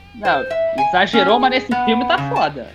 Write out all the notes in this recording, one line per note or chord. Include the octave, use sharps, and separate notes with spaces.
C5
E5
G#5
C#4
G#4
B3
C#3
A5